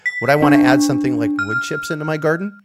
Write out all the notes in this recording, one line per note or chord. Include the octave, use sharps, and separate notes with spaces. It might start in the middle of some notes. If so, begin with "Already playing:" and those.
B6
D4
F6